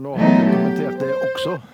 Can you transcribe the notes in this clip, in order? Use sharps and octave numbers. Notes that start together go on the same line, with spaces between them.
E3 F#3 G#3 A3 B3 D#4
G4
C5